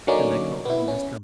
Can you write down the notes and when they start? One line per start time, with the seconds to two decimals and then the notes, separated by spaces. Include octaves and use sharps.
0.07 D3 F#3 A#3 C#4 D#4 D5
0.65 B3 E4
0.88 C#4